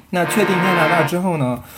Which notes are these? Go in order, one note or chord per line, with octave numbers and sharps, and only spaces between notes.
D3 F3 A#3 D#4
A4 C5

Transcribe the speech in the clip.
那确定加拿大之后呢，